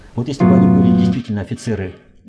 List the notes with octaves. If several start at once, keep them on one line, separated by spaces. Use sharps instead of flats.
F#2 A2 F#3 B3 F4